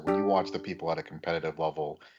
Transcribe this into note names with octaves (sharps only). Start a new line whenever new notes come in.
D4 G4